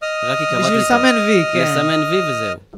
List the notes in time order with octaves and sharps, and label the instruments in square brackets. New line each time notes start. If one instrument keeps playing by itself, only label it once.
[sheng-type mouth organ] D#5 D#6 F6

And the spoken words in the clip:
רק כי קבעתי איתו. בשביל לסמן וי, כן. לסמן וי וזהו.